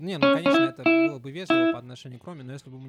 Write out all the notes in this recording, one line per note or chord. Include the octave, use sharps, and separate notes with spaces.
C#4
C#4
E4
E4
E4